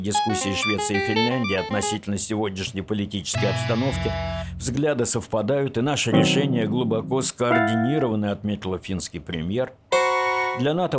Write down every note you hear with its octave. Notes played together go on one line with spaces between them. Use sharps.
G#5
F#4
C4
D6
G#4
G4
A4
C4
D6
A4
C4
G#4
G#2 B2 E5 G#5
C2 F2
B2 D#3 F#3 C4
E4 F5 F#5 A6
F#4 C5 A#5 B5 C#6